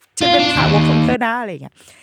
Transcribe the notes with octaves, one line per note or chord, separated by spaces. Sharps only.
F4
D4
D#2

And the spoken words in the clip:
ฉันเป็นสาวกของเธอหนะอะไรเงี้ย